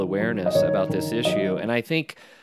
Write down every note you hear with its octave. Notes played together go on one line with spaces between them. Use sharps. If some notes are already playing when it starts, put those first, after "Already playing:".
Already playing: D#3
F#3
D#5
D#3 C#5
D#3
F#3 D#5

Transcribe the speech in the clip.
awareness about this issue. And I think,